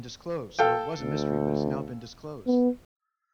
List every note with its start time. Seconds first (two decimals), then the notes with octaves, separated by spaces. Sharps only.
0.59 A4 F5 G5
0.98 D2
2.47 B3